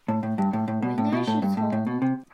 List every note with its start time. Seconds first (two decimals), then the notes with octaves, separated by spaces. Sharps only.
0.08 A2
0.23 A2
0.38 G2
0.53 A2
0.68 A2
0.82 B2
0.98 A2
1.12 B2
1.27 A2
1.42 G2
1.57 A2
1.72 A2
1.87 B2
2.02 C3